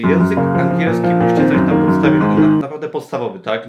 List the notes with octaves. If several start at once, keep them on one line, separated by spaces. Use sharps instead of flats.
F#2
F#2
C#3 A#3
F3
F3
A#2
F3
A#2
D#3 C4
F#2
D#3 A#3
F#2
D#3
G#2
D#3